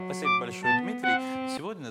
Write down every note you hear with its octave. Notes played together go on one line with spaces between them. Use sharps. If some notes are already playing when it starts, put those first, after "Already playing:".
Already playing: F#3
D6
B3 A5
C4 F#5